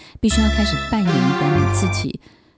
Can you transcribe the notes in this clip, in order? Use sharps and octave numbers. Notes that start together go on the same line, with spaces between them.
C#2 E5 A6
F#3 F4 G4
G1 D6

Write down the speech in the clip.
必须要开始扮演一个你自己